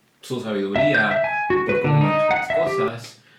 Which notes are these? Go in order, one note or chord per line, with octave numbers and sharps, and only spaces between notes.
E5
G6
E5
G#5
F#4
B4
D3
D#4
F#5
E5
G4